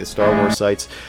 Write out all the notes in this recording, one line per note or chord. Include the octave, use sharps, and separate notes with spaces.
A2 E3 G#3 A3 D4